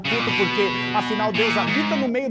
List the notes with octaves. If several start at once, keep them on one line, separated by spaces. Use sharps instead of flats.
C#3
B2
A#2
B2
A#2
G#2